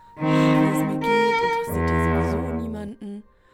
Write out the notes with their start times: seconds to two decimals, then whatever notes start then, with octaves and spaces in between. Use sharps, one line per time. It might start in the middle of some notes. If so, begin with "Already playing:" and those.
0.20 D#3 C4
1.04 A#4
1.70 E2